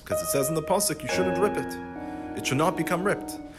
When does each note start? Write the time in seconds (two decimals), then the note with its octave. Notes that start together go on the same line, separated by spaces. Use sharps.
0.12 D#5
1.09 F2 A#4 C#5 G#5 F#6 E7
1.96 D4 D#4 F#5